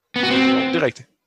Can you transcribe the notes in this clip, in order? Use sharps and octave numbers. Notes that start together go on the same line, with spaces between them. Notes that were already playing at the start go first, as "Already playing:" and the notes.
B3
F#4
C4